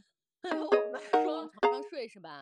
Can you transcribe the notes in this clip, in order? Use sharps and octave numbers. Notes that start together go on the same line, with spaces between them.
D#4
G#4 C#5 D#5
D#4 A#4 F#5
G#4 F5 A#5